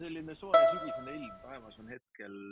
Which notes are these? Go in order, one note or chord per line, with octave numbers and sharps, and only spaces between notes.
E5